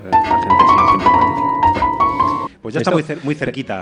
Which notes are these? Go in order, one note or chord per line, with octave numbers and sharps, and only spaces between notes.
A5
A#5
B5
C6
C#6
D6
C#6
B5
A#5
B5
A#5
B5
C#6
C6